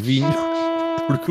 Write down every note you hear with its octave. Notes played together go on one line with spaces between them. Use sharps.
E4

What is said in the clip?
vinho, porque